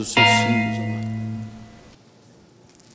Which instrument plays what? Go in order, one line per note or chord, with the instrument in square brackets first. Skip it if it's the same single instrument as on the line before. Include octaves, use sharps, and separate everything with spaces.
[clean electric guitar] A2 [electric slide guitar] B4 F5 A#5